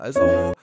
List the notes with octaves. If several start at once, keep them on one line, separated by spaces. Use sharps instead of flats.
F2 C#5